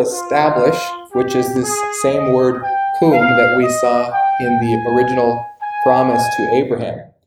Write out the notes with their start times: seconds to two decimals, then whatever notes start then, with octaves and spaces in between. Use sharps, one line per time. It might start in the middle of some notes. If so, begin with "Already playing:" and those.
0.12 F4
1.13 G4
1.63 G#4
2.12 D#5
2.62 G5
3.12 F5
3.62 D#5
4.12 G5
4.62 G#5
5.62 G#5
6.11 G#5